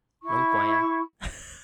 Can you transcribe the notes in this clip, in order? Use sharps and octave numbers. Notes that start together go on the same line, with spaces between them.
E4 C#6